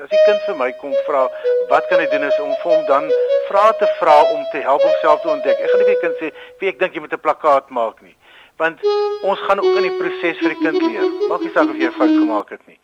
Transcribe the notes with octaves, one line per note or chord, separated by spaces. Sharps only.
D#5
C#5
D#5
B4
D#5
C#5
D#5
D#5
E5
D#5
C#5
B4
C#5
D#5
D#5
E5
C#5
D#5
E5
D#5
C#5
B4
G#4
F#4
E4
D#4
F#4
E4
F#4
G#4
E4
D#4
E4
D#4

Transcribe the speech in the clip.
As die kind vir my kom vra, wat kan hy doen is om vir hom dan vra te vra om te help homself te ontdek. Ek gaan nie vir die kind sê, "Wie ek dink jy moet 'n plakkaat maak nie." Want ons gaan ook in die proses vir die kind leer. Maak nie saak of jy 'n fout gemaak het nie.